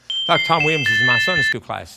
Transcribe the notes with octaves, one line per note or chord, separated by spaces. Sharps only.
G7
C7
E7
A6
E7
A6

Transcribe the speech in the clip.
Dr. Tom Williams is in my Sunday school class.